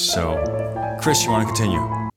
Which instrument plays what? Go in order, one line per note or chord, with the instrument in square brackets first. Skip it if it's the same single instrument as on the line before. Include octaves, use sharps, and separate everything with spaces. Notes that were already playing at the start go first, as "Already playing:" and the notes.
Already playing: [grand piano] F3
F5
A3 E5
C#5
D5
A2
C#5
D5
A2 G5
G#5
F3 A5
A#5
A2
C#6
C6
A2
B5
G#5